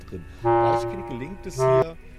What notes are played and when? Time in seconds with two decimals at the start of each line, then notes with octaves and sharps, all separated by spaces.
0.44 A#2
1.55 C3